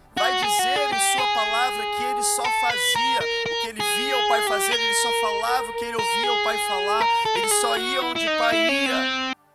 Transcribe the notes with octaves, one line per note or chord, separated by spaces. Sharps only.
F#4
G#4
F#4
G#4
G4
G#4
A4
B4
A#4
A#4
A#4
G#4
G4
A#4
A#4
G#4
A#4
A4
A#4
A4
G#4
F#4
E4
E4
D#4
E4
C#4
C4